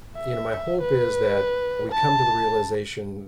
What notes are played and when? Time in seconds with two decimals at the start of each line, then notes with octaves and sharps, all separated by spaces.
0.15 E5
0.81 B4
1.92 A5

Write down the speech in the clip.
You know, my hope is that we come to the realization